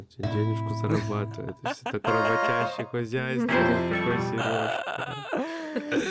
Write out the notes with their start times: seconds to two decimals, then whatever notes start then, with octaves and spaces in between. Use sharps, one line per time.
0.23 A2 C3 E4
2.06 F4 C5 C#5 D#5 F5 A#5
3.49 F2 C3 C#4 E4 C5
3.91 G3 A4 C#6
4.10 B2 G3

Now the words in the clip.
денежку зарабатывает. Все такой работящий, хозяйственный, такой Сережка.